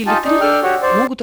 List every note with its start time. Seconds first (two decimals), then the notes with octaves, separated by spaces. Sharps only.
0.07 D#4 F4 G4 G#5 A5
0.24 D4 D#4
0.41 D4 A4 G5 F6
0.63 F#4 G4 C#5
0.82 C5 D5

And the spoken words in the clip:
или три могут